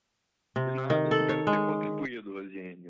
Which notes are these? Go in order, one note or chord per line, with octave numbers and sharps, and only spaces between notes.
C3
D#3
A4
C#5
G#3